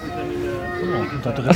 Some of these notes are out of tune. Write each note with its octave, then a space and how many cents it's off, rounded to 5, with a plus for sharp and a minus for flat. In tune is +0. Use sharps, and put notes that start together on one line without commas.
F4 +30